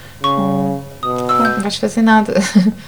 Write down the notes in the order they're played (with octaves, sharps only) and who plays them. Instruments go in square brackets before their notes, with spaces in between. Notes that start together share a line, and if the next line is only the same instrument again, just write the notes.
[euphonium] C#3 [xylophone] C#6
[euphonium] B2 [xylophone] D#6
[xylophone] E6
G6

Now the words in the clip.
Não, claro. não vais fazer nada.